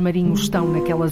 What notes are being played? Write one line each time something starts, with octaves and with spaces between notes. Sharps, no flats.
D3 G3 G#3
B3 F4 B4